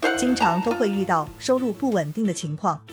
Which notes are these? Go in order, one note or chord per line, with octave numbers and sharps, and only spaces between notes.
E4 C5 F5 F#5
A5 A#5
F4